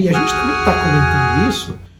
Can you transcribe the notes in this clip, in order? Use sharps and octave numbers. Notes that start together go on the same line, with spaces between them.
F#4 G#4 F#5 G#5 D#6 F6